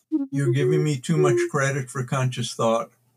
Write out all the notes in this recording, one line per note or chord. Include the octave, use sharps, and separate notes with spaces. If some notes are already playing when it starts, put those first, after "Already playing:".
D#4
C#4
C#4
F4
F#4
F#4
F4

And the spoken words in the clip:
You're giving me too much credit for conscious thought.